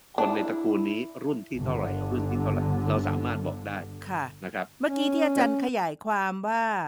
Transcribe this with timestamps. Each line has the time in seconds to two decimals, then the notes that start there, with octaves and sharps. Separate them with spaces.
0.18 D4 E4
1.55 G1 D3
4.86 C#4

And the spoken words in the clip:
คนในตระกูลนี้รุ่นที่เท่าไหร่ รุ่นที่เท่าไหร่ เราสามารถบอกได้ค่ะนะครับ เมื่อกี้ที่อาจารย์ขยายความว่า